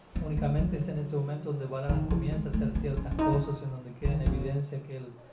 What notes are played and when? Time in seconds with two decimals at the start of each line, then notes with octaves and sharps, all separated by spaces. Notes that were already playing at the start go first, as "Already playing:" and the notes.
0.16 B3
0.37 A3
0.58 F#3
1.89 D#3
2.10 E3
2.32 G#3
2.53 A3
2.75 B3
2.97 C#4
3.11 C#4
3.19 D#4
3.32 C#4
4.05 D#3
4.26 C#3